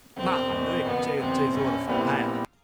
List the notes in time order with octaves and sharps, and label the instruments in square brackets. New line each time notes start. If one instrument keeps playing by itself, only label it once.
[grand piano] E1 [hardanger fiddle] C4
[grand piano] E2 B2
[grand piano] F#1 [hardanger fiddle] B3
[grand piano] E2 C3 [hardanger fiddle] C4
[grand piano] A#1 [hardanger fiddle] C#4
[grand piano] A#2 G3 B3 E4 [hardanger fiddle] C4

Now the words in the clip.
呐喊队，这这座的反派啊，